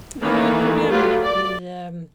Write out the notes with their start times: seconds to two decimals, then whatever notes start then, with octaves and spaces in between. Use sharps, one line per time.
0.23 D#3 E3 A3 A#3 E4
0.89 F#3 A3 F4 G4 B4
1.22 D5